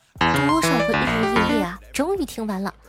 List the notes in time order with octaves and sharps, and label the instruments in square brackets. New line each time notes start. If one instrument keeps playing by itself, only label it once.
[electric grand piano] E2
C#3
C6
E3
D5
D2
A#1
G4
F2
D4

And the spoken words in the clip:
多少个日日夜夜啊，终于听完了，